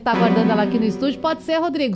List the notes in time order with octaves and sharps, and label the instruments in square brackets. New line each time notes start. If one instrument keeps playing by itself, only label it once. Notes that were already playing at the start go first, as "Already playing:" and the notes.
[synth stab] F2 F#3 G3 B3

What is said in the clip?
está aguardando ela aqui no estúdio. Pode ser, Rodrigo.